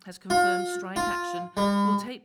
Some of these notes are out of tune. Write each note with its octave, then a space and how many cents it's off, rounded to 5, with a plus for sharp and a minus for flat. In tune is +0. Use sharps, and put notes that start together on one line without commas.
F4 +30
F4 +5
G3 +45